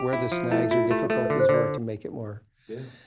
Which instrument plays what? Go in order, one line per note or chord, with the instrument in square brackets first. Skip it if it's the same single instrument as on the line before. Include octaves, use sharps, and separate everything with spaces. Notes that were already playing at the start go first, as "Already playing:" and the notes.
Already playing: [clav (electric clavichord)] G4
E4
F3
[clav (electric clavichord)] A3 [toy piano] E4
[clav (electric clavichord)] E4 [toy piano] F4
[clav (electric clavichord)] A3 [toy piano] G4
[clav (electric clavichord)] A3 [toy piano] A4
[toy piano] B4
[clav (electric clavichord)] D3
[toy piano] C5
[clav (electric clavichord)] D3 [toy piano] D5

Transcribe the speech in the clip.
where the snags or difficulties were to make it more yeah.